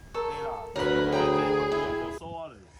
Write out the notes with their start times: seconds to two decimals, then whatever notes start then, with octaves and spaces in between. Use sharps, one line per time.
0.14 A4 A#4 A#5 C#6
0.76 D2 F#3 A#4 B4 C#5 B5
1.12 G#4 C#5 G5 A#5 B5
1.72 E4